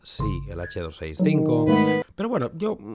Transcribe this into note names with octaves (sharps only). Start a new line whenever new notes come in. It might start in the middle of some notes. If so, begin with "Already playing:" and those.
G#1 C#3 C6
F#6 G#6 A6
D#3 F#3
G#2 G#3 A3 B3 B4